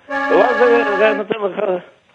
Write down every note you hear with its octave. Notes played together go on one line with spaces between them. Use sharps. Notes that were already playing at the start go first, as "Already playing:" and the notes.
C#4 C#5 D5